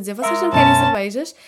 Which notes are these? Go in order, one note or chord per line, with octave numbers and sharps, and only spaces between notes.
G#3 A#4 E5
F#2 B2 C#4 A5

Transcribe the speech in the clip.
dizer: Vocês não querem cervejas?